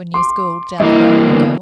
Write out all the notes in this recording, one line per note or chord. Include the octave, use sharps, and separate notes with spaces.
C6 D6
G2 E3 A#3 E4 D#5
D3 B3